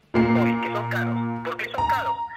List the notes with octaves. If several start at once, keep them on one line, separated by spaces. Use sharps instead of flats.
A#2 A#3 C7
A#5